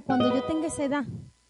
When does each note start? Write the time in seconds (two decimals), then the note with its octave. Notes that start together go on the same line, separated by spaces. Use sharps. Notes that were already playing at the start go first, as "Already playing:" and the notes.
0.10 F#5
0.20 D#5
0.30 B4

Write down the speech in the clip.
cuando yo tenga esa edad,